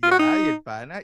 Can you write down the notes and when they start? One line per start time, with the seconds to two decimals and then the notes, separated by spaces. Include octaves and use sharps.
0.03 F4
0.11 F#4
0.19 D#4